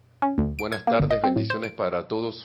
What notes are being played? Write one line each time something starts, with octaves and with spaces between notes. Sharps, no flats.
C#4
D2
D7
G#6
A#3
G1
D#5
C4
A2
C5
D7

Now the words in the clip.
Buenas tardes, bendiciones para todos.